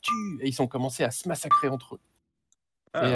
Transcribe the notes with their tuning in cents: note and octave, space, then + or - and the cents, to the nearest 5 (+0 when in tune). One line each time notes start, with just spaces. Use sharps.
D6 +25
D6 +0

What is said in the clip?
tu, et ils ont commencé à se massacrer entre eux. Ah, et, ouais.